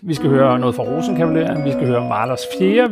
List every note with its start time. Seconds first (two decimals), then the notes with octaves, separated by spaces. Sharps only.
0.16 B3 D#4
0.51 B4
0.86 B3 F5
1.09 D#5
1.21 C#4
1.32 D#5
1.56 B3 C#5
1.74 D#5
1.86 D#5
1.90 F5
2.09 D#5
2.26 B4
2.53 C#4
2.62 D#4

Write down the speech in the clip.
Vi skal høre noget fra Rosenkavaleren. Vi skal høre Mahlers 4.